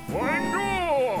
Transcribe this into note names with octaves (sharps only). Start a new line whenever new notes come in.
A2 F3 G#3 C#4 A#5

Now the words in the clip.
稳住，